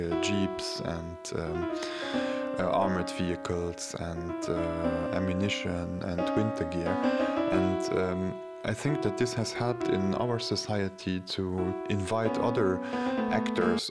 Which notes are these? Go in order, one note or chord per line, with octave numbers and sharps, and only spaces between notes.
E4 F#4
F#4
F4
E4
D#4 F4
C#4
C4 D4
C#4 D#4
F4
E4
D#4
D4 E4
C4 D4
C#4 D#4
B3 C#4
C4 D4
C#4 D#4
D4 E4
E4 F#4
E4 F#4
F#4
F4
E4 F#4
E4 F#4
B3 C#4
B3
C4
A3 B3
A3
G#3 A#3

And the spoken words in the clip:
uh, jeeps and um, armored vehicles and uh, ammunition and winter gear. And um, I think that this has helped in our society to invite other actors